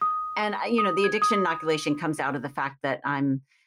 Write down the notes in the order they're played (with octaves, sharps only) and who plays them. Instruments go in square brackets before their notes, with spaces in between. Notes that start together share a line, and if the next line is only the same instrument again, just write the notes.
[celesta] D#6
D#6
G#6
D#6